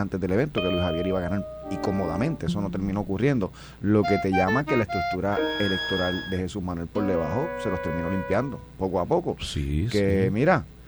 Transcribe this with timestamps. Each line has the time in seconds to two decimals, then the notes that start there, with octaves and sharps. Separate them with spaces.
0.58 D#5
1.65 A2 D4 G4
2.48 F3
4.03 F5
4.32 G5
4.47 A4
4.66 D#4
4.88 F5
5.37 D#4 A#4 G#6
6.95 B3 B4 C#5